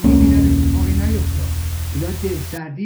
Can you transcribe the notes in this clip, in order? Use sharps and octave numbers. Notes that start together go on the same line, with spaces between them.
E1 C#2 A#3 C#4